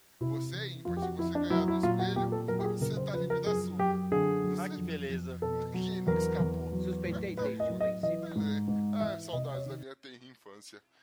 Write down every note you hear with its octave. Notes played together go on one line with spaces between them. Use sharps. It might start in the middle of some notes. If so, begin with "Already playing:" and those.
C3 E4
E3
F2 F4
G4
F#4
F2 E4
D4
F#3 E4
E4
A#2 F4
F#4
A#2 G4
A4
F#3 A#4
G4
G#4
C#3 A#4
C5
F3 B4
A#4
F#2 G#4
F#2 G4
D3 G#4
F#3
F2
F2
B2 A4
F#3
E2 A#4
E2
F#3
A2
A2 B4
D#5
F#3
D#5
E3 D#5
G#2
G#2
E3 E5
C3 D#5
C#5
D#3